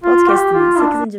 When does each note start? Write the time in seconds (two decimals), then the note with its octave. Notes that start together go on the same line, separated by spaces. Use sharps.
0.04 F4
0.29 G4
0.54 F4
0.79 D4